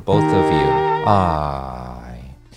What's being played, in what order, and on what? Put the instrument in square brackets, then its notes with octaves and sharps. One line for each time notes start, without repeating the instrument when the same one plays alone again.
[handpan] D#3 [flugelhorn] G4 [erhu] A#4